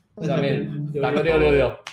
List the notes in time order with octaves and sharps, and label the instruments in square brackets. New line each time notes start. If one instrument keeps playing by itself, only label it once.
[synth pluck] E3 G#3
D3
B1 F#4 A#4 C5 E7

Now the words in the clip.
下面打个六六六，